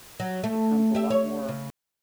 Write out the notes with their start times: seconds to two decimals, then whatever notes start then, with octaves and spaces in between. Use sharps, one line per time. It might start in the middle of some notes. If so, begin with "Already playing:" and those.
0.20 F#3
0.44 A3
0.95 G4 E5
1.10 C#5
1.48 C#3